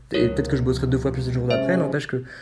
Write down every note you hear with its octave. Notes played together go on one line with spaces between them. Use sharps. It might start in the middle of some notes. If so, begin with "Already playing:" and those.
C#2 C3 F3 A#4 C#5
C3 F3 G#3 C#4 C5 E5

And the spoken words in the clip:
Et peut-être que je bosserai deux fois plus le jour d'après, n'empêche que